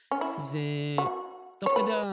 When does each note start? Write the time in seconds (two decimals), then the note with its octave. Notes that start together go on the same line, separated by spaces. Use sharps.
0.11 C#4
0.21 E4
0.98 F#4
1.66 C#5
1.76 B4